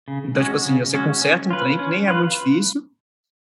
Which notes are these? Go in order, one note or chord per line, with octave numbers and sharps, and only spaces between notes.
C#3
G#3 C#4 F#4
C#3
G#3 C#4 F#4
C#4
F4 B4
C#4
F4 B4